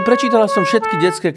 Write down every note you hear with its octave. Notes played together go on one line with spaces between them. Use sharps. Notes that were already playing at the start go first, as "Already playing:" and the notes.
Already playing: C#5
C#5
A4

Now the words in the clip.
prečítala som všetky detské